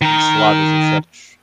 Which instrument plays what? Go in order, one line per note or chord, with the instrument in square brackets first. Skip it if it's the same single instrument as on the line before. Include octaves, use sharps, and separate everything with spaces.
[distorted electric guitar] D#3 A#4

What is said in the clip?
pinceladas em certos